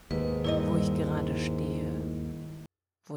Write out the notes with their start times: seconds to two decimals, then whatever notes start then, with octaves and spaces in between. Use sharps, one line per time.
0.11 D#2 G#2 B4
0.44 G2 E4 C#5 D#5